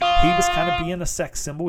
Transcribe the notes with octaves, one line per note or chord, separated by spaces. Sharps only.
F4 F5 C#6 D#6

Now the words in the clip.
he was kind of being a sex symbol.